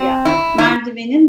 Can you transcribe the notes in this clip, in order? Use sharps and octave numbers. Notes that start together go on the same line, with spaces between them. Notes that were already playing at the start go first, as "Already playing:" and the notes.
Already playing: C4
E4
E4